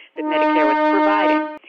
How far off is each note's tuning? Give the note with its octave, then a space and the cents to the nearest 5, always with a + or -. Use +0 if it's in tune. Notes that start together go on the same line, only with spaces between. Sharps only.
D#4 -35